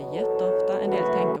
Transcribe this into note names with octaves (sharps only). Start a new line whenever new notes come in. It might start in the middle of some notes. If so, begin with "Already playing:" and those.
Already playing: E2 B2 F#3
A4 C#5
F#2 C#3 E3 A3 F#4 B4